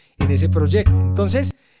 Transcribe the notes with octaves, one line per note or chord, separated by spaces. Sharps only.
F#2
F#2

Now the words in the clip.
en ese proyecto. Entonces,